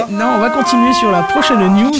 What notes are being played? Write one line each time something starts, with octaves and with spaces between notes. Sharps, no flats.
D#4
G4
F4
G4
G4
D#4
A#3
G3